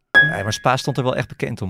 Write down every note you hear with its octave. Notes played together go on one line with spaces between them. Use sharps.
G#6